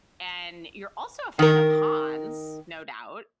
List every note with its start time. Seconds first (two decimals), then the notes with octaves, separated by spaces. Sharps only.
1.39 D#3 A#4